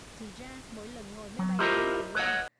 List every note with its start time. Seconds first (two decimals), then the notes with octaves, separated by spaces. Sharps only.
1.39 F#3
1.59 E4 F4 G4 A#4 C5 D#5
2.15 B4 C#5 D#5 F#5